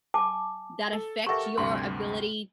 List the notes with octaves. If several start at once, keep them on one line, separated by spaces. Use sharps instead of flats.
G#5 A5 D6
A4
G4 A4 A#4 E5 F#5 C#6
D2 G2 C3 C6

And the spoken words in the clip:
that affect your ability